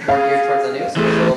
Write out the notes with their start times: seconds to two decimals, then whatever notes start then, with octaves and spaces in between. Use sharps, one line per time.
0.08 G#4 F5
0.96 E3 A3 G#4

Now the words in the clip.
more geared towards the new, so maybe a little